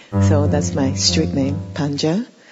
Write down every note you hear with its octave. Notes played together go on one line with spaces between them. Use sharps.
G2
F2
G2
F2
G2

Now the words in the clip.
so that's my street name, Panja.